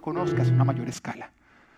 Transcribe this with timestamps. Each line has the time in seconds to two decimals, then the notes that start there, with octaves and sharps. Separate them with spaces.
0.12 D3 F4
0.27 E3
0.34 B2